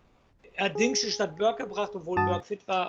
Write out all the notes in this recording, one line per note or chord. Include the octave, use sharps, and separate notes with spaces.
G#4
G2 F#4 A5 D#6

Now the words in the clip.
er hat Dingschi statt Burke gebracht, obwohl Burke fit war.